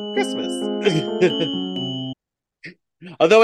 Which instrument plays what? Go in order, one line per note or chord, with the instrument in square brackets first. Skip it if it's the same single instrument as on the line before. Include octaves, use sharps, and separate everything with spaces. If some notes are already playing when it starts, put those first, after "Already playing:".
Already playing: [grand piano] G#3 [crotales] F#7
[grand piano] C4
F4
G#3
[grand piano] F4 [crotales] G7
[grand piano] A3
[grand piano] C#4 [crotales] F#7
[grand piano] F#3
[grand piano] C3 [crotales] F#7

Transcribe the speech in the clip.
Christmas. Although